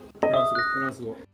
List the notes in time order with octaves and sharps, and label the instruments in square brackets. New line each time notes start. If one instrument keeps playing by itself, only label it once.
[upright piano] D#5
[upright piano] E5 [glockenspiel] D#6
[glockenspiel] F#6 A#6